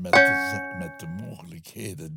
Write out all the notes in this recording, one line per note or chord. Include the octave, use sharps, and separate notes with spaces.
C#4 F#5 G6 C#7